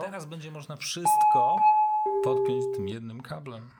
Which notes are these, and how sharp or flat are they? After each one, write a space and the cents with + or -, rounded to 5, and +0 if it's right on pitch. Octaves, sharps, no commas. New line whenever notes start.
G#5 +35
G#5 +45
G4 +15